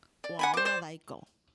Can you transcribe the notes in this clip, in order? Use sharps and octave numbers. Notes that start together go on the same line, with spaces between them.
D5
F#5 G#5 B5
C5 D6
C5 D5